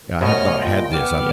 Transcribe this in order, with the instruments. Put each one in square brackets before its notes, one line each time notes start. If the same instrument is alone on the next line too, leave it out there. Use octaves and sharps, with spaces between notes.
[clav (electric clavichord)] C2 F#2 B2 [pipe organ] A3 [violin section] C#5 D#5 F6
[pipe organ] A#3 F4 D#5 [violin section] G5
[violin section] B3 [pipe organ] G5 D6 F6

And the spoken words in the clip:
I have not had this. I've Yeah.